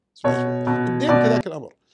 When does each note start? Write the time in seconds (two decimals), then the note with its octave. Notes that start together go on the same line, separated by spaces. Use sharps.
0.24 B2 C#5
0.67 B2
1.09 B2 D5